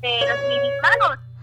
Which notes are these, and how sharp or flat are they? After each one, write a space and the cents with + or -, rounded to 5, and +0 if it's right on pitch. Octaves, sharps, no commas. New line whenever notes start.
C#5 +10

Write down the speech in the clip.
de los Reyes Magos.